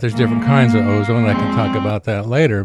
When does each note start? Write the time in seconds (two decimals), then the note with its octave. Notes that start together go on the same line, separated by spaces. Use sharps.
0.12 E2 E3 G#3 A#3
0.42 A#3
1.29 G2 F3 G#3 C4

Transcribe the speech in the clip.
there's different kinds of ozone. I can talk about that later.